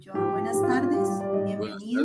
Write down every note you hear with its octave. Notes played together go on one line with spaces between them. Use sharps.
G#2 F3 G4
G#2 F3 G4
F4
F4
G#2 G3 G4
G4
D5
G#2 G3 D#5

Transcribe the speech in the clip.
Joan, buenas tardes. Bienvenido.